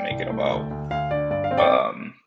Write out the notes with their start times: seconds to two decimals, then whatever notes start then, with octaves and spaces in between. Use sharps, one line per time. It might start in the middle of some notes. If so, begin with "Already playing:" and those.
Already playing: D5 G5
0.11 C2
0.30 A3
0.50 D2
0.71 D2
0.91 D2 F5
1.11 D3 D5
1.31 G2 D5
1.44 F5
1.51 C4
1.57 D5 G5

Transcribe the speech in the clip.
make it about um,